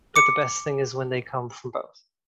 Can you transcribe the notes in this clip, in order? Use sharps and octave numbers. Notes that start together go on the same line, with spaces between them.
D6 C#7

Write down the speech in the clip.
But the best thing is when they come from both.